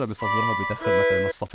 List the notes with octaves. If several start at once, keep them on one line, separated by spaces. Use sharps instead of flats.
D5 B5
E4 B4